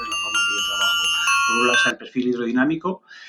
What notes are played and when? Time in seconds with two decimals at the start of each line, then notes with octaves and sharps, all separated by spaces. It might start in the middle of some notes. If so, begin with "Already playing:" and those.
Already playing: D6
0.12 F7
0.34 F6 F7
0.58 F#7
0.81 F6 F#7
1.04 F7
1.27 C#6 E7
1.74 G6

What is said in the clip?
es la forma en que yo trabajo. Por un lado está el perfil hidrodinámico,